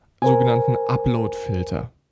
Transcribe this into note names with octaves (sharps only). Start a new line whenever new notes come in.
A#4 C5 G#5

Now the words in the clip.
sogenannten Upload-Filter.